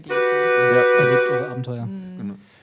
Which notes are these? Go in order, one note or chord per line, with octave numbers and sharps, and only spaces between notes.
F#4 G4 B4